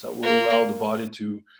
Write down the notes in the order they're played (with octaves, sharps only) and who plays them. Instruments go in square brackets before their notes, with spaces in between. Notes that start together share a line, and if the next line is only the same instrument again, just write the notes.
[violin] A#3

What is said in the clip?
that will allow the body to